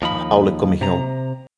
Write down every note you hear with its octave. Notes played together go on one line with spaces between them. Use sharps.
D#2 F3 D#4 B5
C3 A#5